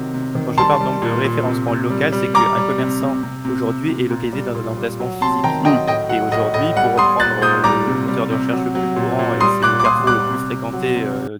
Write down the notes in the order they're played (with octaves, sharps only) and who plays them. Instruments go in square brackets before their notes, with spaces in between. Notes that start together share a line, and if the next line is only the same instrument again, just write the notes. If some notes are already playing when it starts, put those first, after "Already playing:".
Already playing: [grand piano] C3 D#3 F#3
C3
D#3
G3 A5 C6
G3
A#2
A#2
C3
C3
G3
G3
G3 A#5 D6
G3
C3
C3
C3
C3
C3
C3
A#2
G3
A#2
G3
F#3
C3 A5 C6
D#3 G5 A#5
F#3 D#5 G5
A2 D#5 G5
F#3 F#5
A2 D#5
A2 D#5
G3 F#5
G3 C6 D#6
A#2 F#6 A6
A#2 D#6 G6
G3 A#5 D6
C3
G3
C3
F#3
F#3
A#2
A#2
G3 C6 D#6
A#2 D6 F#6
D6
A#2 C6 D#6
G3 D6 F#6
C3
C3
F#3
C3